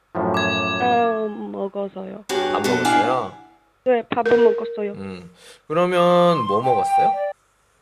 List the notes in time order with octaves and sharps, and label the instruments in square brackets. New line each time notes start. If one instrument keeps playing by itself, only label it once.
[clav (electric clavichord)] F#2 A2 F3
[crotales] D6 G#6
[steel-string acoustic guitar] G2 F#4 G#4 C#5 F5
B2 A#3 A4 F#5
A#3 D4 E4 F5 F#5 G#5
[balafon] A#4
[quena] D6
C6
G5
G5
D5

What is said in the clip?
어, 먹어서요. 밥 먹었어요? 네, 밥을 먹었어요. 음. 그러면 뭐 먹었어요?